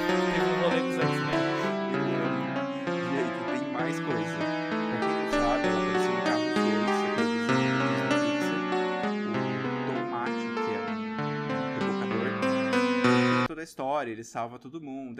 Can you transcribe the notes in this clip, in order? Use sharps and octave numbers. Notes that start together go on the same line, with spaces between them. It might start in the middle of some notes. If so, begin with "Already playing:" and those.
Already playing: F3 D#4
F#3
F#4
C4
D3
E4
G3
C#3
C4
C#4
F3
E4
D4
E3
E3
D#4
A3
G4
D4
F#3
F#4
D#4
G#3
G4
A#3
C3
C#4
D4
F#3
F#4
G#3
C3
B3
F4
A#3
A4
A3
D3
C4
G3
A2
C4
B3
B2